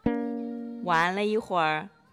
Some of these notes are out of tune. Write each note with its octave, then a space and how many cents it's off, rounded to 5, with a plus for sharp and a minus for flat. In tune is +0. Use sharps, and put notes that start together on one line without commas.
A#3 +15 C#4 +45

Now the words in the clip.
玩了一会儿，